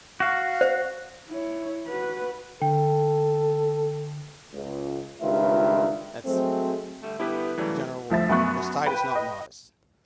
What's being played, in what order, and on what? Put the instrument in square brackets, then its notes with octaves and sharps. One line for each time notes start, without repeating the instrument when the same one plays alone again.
[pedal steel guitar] F#4 F5
[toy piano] C5
[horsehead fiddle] E4 C#5
F#4 B4
[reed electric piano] D3 [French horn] A4 [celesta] G5
[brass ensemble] C#2
C#2 G2 D#3 F4 B4 E5
F#3 G#3 A3 C4
[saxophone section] D3 G3 A3
[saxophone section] D3 G3 B3 [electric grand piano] E4 G4 B4
[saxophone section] F#2 C#3 G3 [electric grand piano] E3 F#3 A3
[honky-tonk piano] D2 F3 E5 A6
F#2 B3 C#6 F#6
B4 G5
D#5